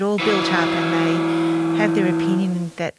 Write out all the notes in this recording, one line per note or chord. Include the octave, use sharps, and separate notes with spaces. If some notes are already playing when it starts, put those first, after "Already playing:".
E3 F#3